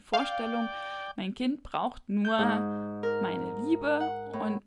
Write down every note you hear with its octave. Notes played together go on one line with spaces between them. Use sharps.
D5 F5 G5
G6
G#2
A#4
F#5
A2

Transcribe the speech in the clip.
Vorstellung, mein Kind braucht nur meine Liebe und